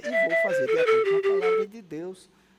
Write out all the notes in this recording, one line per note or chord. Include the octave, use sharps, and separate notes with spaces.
D5
E5
E5
C5
A4
B4
A4
G4
G4
A4